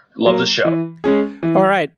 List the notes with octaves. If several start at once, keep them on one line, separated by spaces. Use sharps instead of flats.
F#3 A#3
E3
G#3 C#4 G#4
E3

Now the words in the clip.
Love the show. All right.